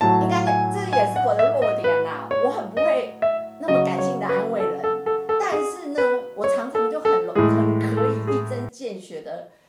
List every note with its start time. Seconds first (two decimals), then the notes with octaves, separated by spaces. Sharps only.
0.01 A2 F#3 A5
0.47 G#5
0.93 G#5
1.16 F#5
1.39 E5
1.62 D#5
1.84 B4
2.31 C#5
2.77 D#5
3.22 E5
3.68 C#3 F#3 D#5
3.99 C#5
4.29 B4
4.60 A4
4.84 A4
5.06 A4
5.29 A4
5.52 G#4
5.98 B4
6.44 C#5
6.75 A4
7.05 A4
7.35 A2 E3 G#3 G#4
7.97 A4
8.27 G#4